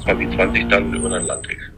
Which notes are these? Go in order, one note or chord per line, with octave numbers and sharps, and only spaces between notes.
A#1 A#2 F3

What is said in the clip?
2020 dann über den Atlantik.